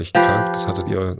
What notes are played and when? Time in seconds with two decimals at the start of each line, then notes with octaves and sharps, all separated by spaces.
0.15 F3 G4 B4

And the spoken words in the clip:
ich krank. Das hattet ihr